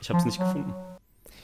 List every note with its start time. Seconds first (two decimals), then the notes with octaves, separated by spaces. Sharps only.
0.13 F3
0.37 F#3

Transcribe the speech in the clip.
Ich habe es nicht gefunden.